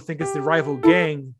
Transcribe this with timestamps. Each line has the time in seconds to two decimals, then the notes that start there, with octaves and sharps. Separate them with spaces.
0.21 G4
0.83 E4 A4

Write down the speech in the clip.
think it's the rival gang.